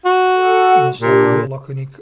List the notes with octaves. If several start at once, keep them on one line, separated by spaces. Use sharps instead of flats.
F#4
A4 F#5
A#2 D4 G4